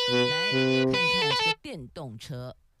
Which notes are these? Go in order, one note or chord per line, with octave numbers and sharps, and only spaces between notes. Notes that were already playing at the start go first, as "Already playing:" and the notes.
Already playing: B4
B2
C3
B4
A4
B4
A4